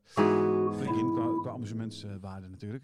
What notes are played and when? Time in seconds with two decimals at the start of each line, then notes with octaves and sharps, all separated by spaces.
0.17 G#2 E3 G#3 B3 F#4
0.88 E4